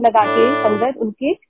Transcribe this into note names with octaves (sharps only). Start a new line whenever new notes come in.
A2 D4